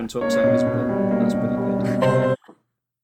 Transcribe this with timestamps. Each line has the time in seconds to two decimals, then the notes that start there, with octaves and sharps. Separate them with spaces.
0.21 A#3 C#5
0.43 B2
0.67 B2
0.89 G3
1.11 A#3
1.34 B2
1.57 G3
1.79 B2
2.02 C3 C5